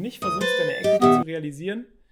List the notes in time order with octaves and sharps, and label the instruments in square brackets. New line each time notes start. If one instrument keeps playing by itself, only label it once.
[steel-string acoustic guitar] D2 [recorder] D#6
[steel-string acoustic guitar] B4 C5 [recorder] A6
[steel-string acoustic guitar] G4 [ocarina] D#5
[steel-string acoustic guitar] A#2 D#3 [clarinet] B3 [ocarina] G4 [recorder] E5